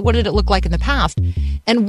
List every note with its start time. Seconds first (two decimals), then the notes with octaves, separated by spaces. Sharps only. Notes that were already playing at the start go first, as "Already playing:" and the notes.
0.04 D#2
0.35 A#1
1.17 F2
1.37 C#2